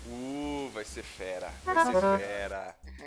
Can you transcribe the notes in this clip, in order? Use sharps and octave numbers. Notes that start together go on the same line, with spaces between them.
F#4
E4
B3
F#3
G3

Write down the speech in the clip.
Uh, vai ser fera, vai Nossa, ser fera.